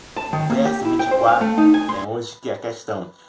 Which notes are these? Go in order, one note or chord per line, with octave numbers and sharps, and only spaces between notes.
A5
D#3
A#3
G4
E4
G5
C5
F5
A3
D#4
G#5
C6